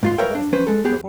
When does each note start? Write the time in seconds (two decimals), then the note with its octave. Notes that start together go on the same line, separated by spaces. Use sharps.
0.03 G#2 F4 C6
0.18 A#4 B4 C#5 E5 F5 G5
0.35 D4
0.53 F3 C#4 B4 C5
0.67 G#3 A4
0.84 B3 G4 G#4